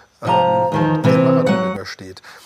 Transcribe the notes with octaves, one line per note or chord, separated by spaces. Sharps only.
C3 F3 A#5
E2 D#3 F3
C3 E3 C4
F#3 F#5